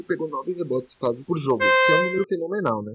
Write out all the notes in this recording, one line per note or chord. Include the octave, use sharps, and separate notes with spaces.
C5